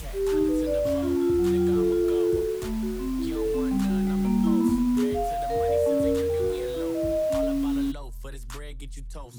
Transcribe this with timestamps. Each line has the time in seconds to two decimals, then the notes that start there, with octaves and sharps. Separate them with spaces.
0.13 G4
0.32 D#4
0.49 B4
0.66 D5
0.85 C#4
1.02 F4
1.21 F4
1.39 F#3
1.57 F4
1.75 A4
1.92 F4
2.10 A4
2.28 F#4
2.46 F#4
2.64 A3
2.82 F#4
2.99 C4
3.18 E4
3.35 A4
3.54 C4
3.71 G3
3.89 F#4
4.07 G3
4.25 A#3
4.44 E4
4.60 B3
4.78 B3
4.97 G#4
5.14 F5
5.32 F5
5.50 A#4
5.68 D5
5.86 C#4
6.04 A#4
6.22 A#4
6.40 F#4
6.58 B4
6.75 E4
6.94 D#5
7.11 D#5
7.30 C#4
7.48 C#4
7.66 C#4